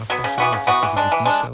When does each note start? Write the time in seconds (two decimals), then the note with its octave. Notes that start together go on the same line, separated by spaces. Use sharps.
0.10 F#3 B3
0.24 C#3
0.38 E3 B3 F#4
0.52 C#3
0.67 E3 B3 F#4
0.83 E3
0.96 G#3 D4
1.12 E3
1.25 G#3 D4